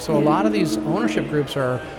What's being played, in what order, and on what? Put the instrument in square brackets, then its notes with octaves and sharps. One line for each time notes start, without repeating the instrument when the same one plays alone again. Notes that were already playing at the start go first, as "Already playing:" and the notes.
[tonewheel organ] A3 D#4 E4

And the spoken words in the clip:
So a lot of these ownership groups are